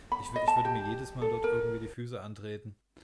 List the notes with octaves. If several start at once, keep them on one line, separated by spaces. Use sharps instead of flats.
B5
D#5
A5
G4
A4
A#4